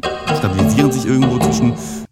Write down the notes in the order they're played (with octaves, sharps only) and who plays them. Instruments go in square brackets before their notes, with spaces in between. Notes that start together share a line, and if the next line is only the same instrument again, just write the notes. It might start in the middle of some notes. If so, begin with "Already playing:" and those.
[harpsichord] F#4 C5 D#5
D#3 B3 F5 G#5 C6 D#6
D2 C#5
G4
D#2 F#4
A1 D#2 F#3